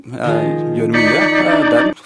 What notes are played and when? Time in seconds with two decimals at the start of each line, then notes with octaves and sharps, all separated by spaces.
0.24 D#3 F3 G#3
0.94 D#4 D5 B6 C#7
1.49 D4